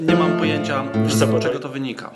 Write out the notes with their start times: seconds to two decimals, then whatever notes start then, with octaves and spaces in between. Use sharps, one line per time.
0.08 F3 A3
0.25 A3
0.43 A2
0.60 A2
0.77 C#4
0.94 A2
1.11 A2
1.29 A3